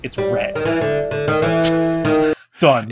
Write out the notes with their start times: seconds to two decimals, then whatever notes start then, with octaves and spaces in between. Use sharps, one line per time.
0.18 G3
0.55 D#3
0.65 E3
0.81 D3
1.11 D3
1.28 D#3
1.42 E3
2.05 D#3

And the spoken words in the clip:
it's red. Done.